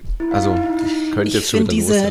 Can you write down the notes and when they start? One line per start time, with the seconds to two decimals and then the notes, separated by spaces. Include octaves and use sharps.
0.20 E4
0.31 F5
0.42 D#4
0.54 E4
0.65 D#4